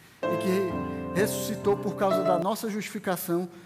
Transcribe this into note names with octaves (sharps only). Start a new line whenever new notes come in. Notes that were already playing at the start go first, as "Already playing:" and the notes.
A2 F3 A3 E4 C5
F2 D3 G3 C4
C3 G3 D4
C3 G3 D4
D3 G3 D4 E5
E5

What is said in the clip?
e que ressuscitou por causa da nossa justificação,